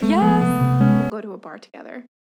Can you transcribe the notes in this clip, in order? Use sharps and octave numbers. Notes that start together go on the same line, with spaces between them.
G#3 A3
F3 B3
C3 B3
C3
G#3 C#4